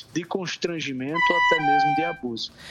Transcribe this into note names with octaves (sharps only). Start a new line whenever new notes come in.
B5
G5